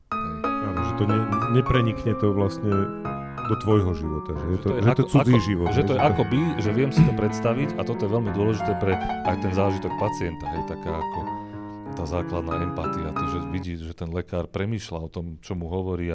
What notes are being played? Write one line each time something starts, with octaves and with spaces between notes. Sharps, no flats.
A3 D#6
C#4 D#6
A#2 D#6
C#4 E6
D6
C#3 D#6
C#6
C4 D6
C4
E3
G#3 E6
C#2 D#6
B2 D#6
E6
D#6
G#3 D6
F#3
D2
F#3
F#3
E2 C6
G#3 F#5
E2 F#5
E3
A3
A2
A3
F3
F#3
F2
F#3 F5
A3 F#5
G5
F#5
G2 G#5
F#3
D3 A#5
A5
A#5
D3
G#5
G3 A5
G3 B5
A#5
A5
G#2
A#5
G#2
C#3
E3
C#3 D#6
G3 E6
C#3 D#6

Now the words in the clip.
Hej. Áno, že to ne, neprenikne to vlastne do tvojho života, že, hej, je, to, že, to je, že ako, to cudzí ako, život. Že to je že akoby, to... že viem si to predstaviť a toto je veľmi dôležité pre aj ten zážitok pacienta, hej, taká ako tá základná empatia, to, že vidí, že ten lekár premýšľa o tom, čo mu hovorí